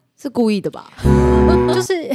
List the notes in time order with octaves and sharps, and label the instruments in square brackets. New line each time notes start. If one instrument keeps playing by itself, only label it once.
[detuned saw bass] C#2 [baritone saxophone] B2